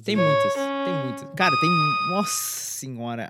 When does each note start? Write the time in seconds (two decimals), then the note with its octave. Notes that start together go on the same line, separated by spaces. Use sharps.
0.16 C#5
0.57 C#4
1.40 D#6